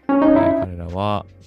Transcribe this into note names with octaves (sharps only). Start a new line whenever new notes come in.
C#4
D#4
E4